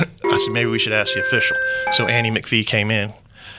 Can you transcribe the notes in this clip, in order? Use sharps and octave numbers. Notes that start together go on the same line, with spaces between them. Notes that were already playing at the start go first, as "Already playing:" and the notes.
F4 G4
C5
G#5